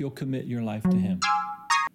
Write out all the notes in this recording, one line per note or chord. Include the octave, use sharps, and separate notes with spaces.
F#3
G#5 C6 D6 E6 F6
A#5 C#6 D#6 G#6 A#6 C7